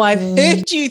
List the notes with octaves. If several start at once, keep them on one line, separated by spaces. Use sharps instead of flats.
F#3